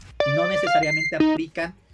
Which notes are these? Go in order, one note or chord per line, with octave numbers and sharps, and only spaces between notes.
D5
F5
C7
D#4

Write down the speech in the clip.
no necesariamente aplican